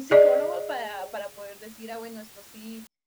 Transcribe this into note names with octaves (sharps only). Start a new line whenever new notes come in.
G#4 D5 D#5